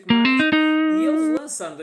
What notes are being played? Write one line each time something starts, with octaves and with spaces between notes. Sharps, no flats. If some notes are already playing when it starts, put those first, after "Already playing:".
A#3
C4
D#4
D#4